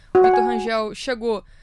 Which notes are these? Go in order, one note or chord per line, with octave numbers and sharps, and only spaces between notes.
F#4
F#5
G#5